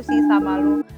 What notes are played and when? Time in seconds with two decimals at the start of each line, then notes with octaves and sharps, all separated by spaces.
0.09 D4
0.25 D4
0.42 A#4
0.58 D4